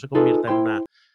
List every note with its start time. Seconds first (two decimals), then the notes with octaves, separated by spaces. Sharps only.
0.15 D#4 F4 G#4 A4 B4
0.47 E4 C5 G5 C6